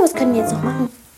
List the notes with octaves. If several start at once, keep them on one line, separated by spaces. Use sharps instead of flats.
G#3 E4
G2
F4
D#3
C4 G4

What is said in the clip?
Was können wir jetzt noch machen?